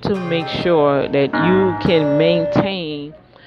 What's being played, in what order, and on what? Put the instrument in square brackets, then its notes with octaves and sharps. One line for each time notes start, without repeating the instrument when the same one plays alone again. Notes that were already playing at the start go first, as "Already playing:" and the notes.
[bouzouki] C#3 F4 G4
D#4 A4
[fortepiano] G#2
[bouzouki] D4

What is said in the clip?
to make sure that you can maintain